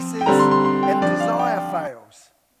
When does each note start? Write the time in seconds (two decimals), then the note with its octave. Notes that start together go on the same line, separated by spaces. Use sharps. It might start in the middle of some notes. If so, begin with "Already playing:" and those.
Already playing: F3 C4
0.21 G5
0.26 D3 G3 C4 A#5
0.39 C6
0.51 C6
0.65 C6
0.83 G5
1.02 F3 D4 D5
1.20 F5
1.39 G5